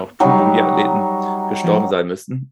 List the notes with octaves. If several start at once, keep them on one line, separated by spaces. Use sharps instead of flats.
F#3 G3 D#4